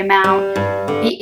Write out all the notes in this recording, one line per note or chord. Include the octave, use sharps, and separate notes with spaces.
G3
G2
D3